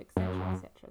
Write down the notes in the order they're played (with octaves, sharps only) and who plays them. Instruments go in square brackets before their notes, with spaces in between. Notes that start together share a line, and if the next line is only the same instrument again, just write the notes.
[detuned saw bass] F#2